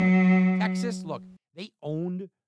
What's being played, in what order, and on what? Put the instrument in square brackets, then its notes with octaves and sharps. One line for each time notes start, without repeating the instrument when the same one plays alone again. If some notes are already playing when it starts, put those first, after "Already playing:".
Already playing: [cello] F#3